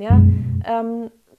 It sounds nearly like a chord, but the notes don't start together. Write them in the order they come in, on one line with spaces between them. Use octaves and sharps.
F#2 G#3 B2